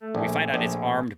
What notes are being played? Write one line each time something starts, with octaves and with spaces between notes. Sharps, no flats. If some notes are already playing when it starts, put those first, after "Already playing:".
Already playing: A3
A#1
A#1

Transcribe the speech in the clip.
we find out it's armed.